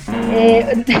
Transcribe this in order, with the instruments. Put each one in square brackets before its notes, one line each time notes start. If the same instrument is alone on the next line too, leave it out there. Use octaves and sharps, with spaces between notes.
[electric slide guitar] G#2 A#3